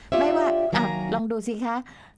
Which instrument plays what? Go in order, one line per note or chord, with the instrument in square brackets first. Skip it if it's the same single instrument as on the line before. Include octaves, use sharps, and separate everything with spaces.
[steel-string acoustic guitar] D4 F4 G4 C#5 D5 E5
D#3 F#3 A#3 G#5 A#5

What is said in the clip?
ไม่ว่าอ้าวลองดูสิคะ